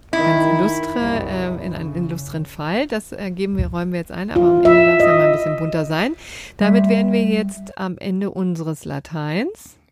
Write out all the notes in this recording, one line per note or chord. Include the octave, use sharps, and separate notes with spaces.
D#3 D#4 E4
C2 F#2
C#3
F4
E5
D#5
G3 E5